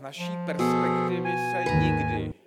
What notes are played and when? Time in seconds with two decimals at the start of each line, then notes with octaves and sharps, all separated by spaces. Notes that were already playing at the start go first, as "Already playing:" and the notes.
0.18 F3
0.59 B2 G#4 A4
1.25 G#5
1.66 D#2 G#2 D#3 B4 A#5